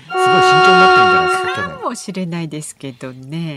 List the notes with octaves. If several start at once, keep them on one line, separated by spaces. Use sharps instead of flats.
F#4 F6